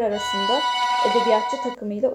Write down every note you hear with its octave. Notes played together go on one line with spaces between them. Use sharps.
F#5 B5